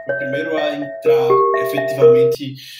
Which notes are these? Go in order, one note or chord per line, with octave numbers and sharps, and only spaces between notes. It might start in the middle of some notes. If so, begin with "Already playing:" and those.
Already playing: E5
C#5
C#5
E5
E5
A#4
G4
E5
E5
A#4